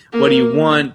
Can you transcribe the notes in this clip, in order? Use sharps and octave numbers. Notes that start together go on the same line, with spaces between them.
A#3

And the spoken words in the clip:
What do you want?